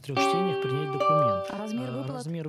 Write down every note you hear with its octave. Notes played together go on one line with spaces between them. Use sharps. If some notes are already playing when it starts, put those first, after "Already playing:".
C#4 G4
D5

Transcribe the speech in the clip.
трех чтениях принять документ. А размер А, выплат? Размер